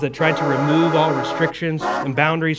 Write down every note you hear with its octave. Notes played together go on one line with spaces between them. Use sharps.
E3 C#4 D4 E4 G#4
G#3 B3 C#4 D#4 F4 F#4
B3 D#4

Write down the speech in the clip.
that tried to remove all restrictions and boundaries